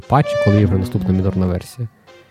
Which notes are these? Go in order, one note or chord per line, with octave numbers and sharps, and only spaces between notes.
D5
B2
F#3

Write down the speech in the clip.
патчі, коли є вже наступна мінорна версія.